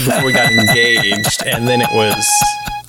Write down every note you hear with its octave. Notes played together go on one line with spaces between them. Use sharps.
B6
G#5